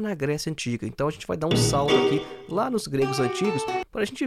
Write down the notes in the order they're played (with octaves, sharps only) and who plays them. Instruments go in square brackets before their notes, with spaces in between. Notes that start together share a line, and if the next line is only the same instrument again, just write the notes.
[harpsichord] A#1 D#3
B3 C#4 D#4 F#4 G4 A#4
[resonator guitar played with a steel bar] G4
F#4
A4
F#4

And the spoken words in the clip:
na Grécia Antiga. Então a gente vai dar um salto aqui lá nos gregos antigos para a gente